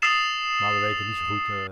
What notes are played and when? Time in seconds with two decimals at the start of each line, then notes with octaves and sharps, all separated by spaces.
0.02 D#6 E6 A6 C7 E7 F7